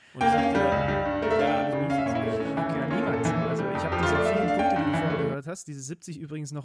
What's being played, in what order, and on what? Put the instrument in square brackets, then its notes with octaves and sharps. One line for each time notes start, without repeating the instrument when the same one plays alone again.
[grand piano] A#3 G5
F5
C#4
F5
G3
C#2
G3
G2
A3 A#4
E5
D4 F5
G5
D4
C#3
C#4 F5
E5
A#2 C#5
E4
A3
C#4
E3
A#3
C#4 F4
A4
A#2
A4
E3
A3
G3
F2
F3 G4
F4
A3
D5
A3 E5
F5
D4
F5
C#4 G5
G2
E3
A3